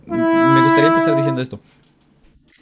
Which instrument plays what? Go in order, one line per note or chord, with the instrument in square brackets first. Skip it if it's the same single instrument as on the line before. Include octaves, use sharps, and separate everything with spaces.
[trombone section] E4